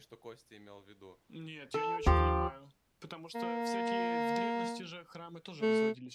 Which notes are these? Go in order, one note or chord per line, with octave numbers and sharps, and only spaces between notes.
A4
D#2 F3 G4
A#3
A3